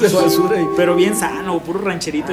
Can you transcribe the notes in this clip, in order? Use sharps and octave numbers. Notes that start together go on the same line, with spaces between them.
E4 G4 G5 C#6